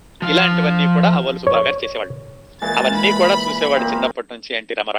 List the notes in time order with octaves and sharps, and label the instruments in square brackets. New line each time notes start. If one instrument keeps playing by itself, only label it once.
[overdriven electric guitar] F3 F5
[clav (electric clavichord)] C#5
[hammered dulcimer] A#2 E3 G#3 [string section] A6
[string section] B5
[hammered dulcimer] A#2 C4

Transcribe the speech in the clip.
ఇలాంటివన్నీ కూడా ఆ వలు చేసేవాళ్ళు. అవన్నీ కూడా చూసేవాడు చిన్నప్పటి నుంచి ఎన్టీ రామారావు.